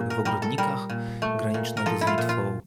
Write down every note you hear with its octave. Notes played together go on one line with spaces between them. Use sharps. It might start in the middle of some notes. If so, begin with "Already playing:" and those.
Already playing: A#2
A#4
G3 A#4
A4
G3 A#4
A#2
A3
A#2
A#4
F3 A4
E4
F4
A#2
F4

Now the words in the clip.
w Ogrodnikach granicznego z Litwą.